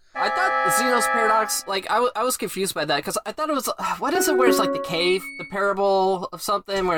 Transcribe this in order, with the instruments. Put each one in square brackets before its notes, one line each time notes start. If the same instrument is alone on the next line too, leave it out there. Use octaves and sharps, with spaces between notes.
[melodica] C4 D5 E5 G#5
[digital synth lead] F#4
C#4
C#7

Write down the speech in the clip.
I thought Zeno's paradox, like I, w- I was confused by that because I thought it was what is it where it's like the cave, the parable of something where